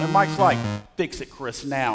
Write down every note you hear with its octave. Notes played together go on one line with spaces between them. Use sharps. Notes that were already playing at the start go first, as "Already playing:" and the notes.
Already playing: D#3
C3
A#2
G#2